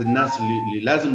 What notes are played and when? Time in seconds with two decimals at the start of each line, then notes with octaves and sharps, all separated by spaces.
0.06 G5
0.17 E6
0.28 A#5
0.39 A5